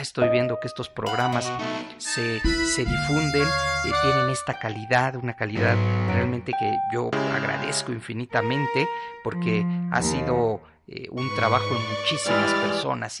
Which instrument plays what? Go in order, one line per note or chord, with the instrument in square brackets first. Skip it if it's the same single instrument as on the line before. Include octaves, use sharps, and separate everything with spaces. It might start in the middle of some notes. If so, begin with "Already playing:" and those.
[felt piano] D#5
[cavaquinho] F5 F#5 [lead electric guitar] B5
[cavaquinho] F#5 G5
[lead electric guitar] B2 [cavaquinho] D#5 D#6
[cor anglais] F#4
[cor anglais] A3 [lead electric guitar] B3 D#4
[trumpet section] D#4 A5
[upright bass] E4 [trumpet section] B4 E5 B5
[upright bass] D#2 D3 [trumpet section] F5
[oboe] C#5
[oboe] D5 [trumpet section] F#5
[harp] G5 G6
[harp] G#2 [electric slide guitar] F#3 B3
[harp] F#2 B4 D7
[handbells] G5
[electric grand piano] C#3 G#3 E4 G4
[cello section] A#4
F3
D#2
[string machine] G#2 B4 [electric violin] C#6
[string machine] D5
[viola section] E3 G3 G#3 [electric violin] F6 A6